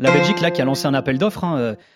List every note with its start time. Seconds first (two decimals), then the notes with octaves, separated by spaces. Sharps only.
0.07 F3 C5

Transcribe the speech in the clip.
La Belgique là qui a lancé un appel d'offres. Hein.